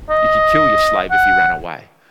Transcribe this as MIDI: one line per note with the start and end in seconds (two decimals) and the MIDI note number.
0.10 1.02 75
1.11 1.54 78